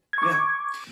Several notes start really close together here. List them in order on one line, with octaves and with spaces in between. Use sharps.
G#6 C#6 D6